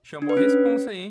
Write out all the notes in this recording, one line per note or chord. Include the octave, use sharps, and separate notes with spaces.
D4
B4
C#4